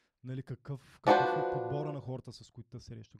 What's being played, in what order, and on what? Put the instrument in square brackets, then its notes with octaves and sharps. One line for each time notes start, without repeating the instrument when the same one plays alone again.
[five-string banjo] F3 D4 F#4 B4 C5